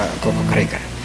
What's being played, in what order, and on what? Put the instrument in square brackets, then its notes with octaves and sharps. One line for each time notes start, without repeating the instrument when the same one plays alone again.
[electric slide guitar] A2 E3 E5